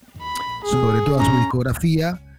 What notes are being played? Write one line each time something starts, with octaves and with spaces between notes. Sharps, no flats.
B5
G#4
C#4 A#5